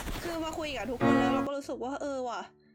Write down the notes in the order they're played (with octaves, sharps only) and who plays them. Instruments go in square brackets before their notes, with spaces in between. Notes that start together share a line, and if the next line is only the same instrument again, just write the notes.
[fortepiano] A#2 [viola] C#4